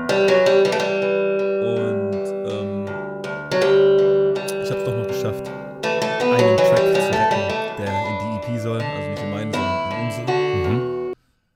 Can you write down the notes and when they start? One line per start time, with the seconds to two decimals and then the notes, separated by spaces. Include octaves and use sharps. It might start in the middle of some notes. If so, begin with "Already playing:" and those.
Already playing: E2
0.09 G3
0.28 E3 F#3
0.46 G3
0.65 E3 G3
0.72 A3
0.80 G3
1.02 E3
1.39 E3
1.76 E2
2.12 E3
2.50 E3
2.87 D2
3.24 D2
3.51 F#3
3.61 D2 G3
3.98 E3
4.35 D2 G3
4.72 E3
5.09 C3
5.46 D2
5.83 E3 A3
6.02 A3
6.20 E3 B3
6.39 F#3
6.58 E3 F#3
6.76 G3
6.94 F#2 G3
7.13 A3
7.31 E3 G3
7.50 A3
7.68 F#2
7.86 D4
8.05 E3
8.42 E3
8.80 D3
9.17 D3
9.53 E2 E4
9.91 D3
10.27 D3 F#4
10.64 E2